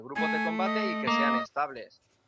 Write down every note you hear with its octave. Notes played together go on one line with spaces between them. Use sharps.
A3 G#5
D#5
A#3 D#5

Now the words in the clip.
grupos de combate y que sean estables